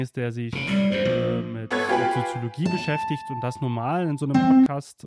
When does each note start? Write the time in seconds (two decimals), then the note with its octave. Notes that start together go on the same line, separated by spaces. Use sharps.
0.52 F1 C#3
0.68 A2 G3
0.92 E2 G2 C5
1.05 A#1
1.71 G#1 B3 A4 C#5 G#6
1.89 F4 G4 B4 G5 G#5 B5
2.65 A5
4.34 C4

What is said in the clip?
ist, der sich äh, mit, mit Soziologie beschäftigt und das normal in so einem Podcast